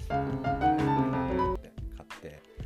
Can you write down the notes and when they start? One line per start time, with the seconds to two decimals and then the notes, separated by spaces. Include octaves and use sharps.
0.10 C#2 F5
0.27 C3
0.44 C#2 F5
0.61 D#3 F#5
0.78 C#2
0.87 A5
0.97 C3
1.13 F2
1.30 F#3
1.39 B5